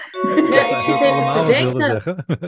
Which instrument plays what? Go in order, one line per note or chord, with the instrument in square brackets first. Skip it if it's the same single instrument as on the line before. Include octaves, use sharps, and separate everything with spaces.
[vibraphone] F#4 C#5 E5 [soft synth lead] C#6
[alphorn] A#3 [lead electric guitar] D#4
[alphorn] A#3 [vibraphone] B4 G#5 C6
[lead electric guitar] B1 [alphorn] C4